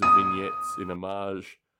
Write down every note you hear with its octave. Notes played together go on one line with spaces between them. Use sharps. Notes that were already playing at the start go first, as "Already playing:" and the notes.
D#6